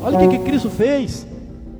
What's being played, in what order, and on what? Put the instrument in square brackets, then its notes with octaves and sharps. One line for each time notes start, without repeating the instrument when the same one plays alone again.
[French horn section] F#3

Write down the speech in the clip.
Olha o que, que Cristo fez.